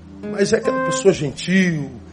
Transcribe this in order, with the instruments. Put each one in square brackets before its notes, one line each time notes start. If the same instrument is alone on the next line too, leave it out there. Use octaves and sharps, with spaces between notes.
[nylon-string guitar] G#3
[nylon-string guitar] C4 [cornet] C5